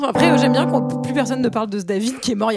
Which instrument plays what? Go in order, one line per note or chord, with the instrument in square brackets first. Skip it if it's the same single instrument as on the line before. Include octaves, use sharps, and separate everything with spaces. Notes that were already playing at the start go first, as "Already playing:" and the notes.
[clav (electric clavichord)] D3 B3 C4 D4